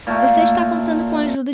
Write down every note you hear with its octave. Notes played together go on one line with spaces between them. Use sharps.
A#2 A3